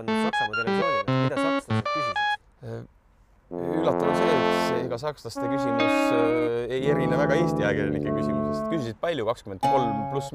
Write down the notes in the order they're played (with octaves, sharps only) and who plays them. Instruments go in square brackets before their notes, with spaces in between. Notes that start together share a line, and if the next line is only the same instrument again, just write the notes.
[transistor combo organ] A3
G#5
F6
G3
C#5
C3
C#4
A2
D5
G#5
[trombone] F2
[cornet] A3
C#4
[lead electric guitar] D#4
[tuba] D2 [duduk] E3
[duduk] A3
[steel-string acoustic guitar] C#3 C#4 [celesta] G#5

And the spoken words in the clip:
andnud Saksamaa televisioonile. mida sakslased küsisid? Üllatav on see, et ega sakslaste küsimus äh, ei erine väga Eesti ajakirjanike küsimusest. küsisid palju, kakskümmend kolm pluss